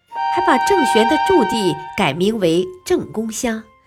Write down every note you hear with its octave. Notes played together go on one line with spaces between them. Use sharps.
G5 A#5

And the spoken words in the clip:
还把郑玄的驻地改名为郑公乡，